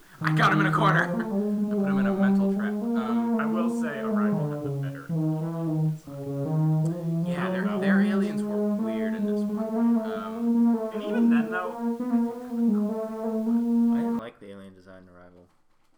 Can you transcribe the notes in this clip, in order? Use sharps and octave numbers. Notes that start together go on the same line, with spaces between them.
D#3
D3
D#3
D#3
E3
F3
A#3
A3
G3
G#3
G#3
G#3
G3
F#3
G3
G#3
A#3
A3
A#3
A3
A#3
A3
G#3
D#3
D3
C#3
E3
D#3
E3
D#3
C#3
C#3
D#3
E3
F3
E3
F3
F3
F#3
G#3
F#3
G3
G#3
G3
G#3
A3
G#3
G#3
A3
A3
A#3
A3
A3
A#3
A#3
A3
G#3
A#3
A3
A#3
B3
A#3
B3
A#3
G#3
A3
A3
A#3
A3
A#3